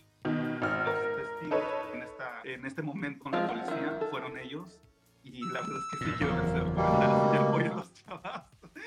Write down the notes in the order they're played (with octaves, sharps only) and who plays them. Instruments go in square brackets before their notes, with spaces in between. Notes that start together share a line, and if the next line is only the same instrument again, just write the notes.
[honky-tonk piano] B2 D#3
G#1 F6
A#4
D#4 A4 B4 C#5
[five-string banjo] F3 G#3 C4 F4
F#5
D#3 E4
A4
[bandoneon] E6
[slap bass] F#2 A#2
[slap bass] F#1 E2 F3 [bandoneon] A#3
[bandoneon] B2 G3 A#3
[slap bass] C#3 G#3 A3